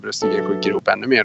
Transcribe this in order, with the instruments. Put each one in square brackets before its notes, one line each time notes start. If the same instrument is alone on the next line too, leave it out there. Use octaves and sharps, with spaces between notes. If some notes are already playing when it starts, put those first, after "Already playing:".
[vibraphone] F#3 D4 F#4 B4 E5 [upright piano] A4
[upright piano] A4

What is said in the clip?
bröstryggen sjunker ihop ännu mer.